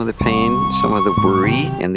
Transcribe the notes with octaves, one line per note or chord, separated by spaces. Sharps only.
C2 C#6
G#2
C3 D#3 F#3 G4